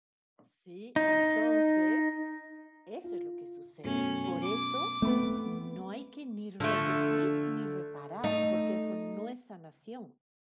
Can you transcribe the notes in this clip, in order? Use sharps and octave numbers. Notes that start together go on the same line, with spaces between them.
D#4
F4
F#2 B2 A3 C#4
D6
A3 B3 C4 B5
D3 F3 A3
A3 D#4